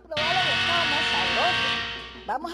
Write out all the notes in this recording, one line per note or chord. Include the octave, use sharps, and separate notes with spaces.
A#3 F#4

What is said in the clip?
probar los bocados más sabrosos. Vamos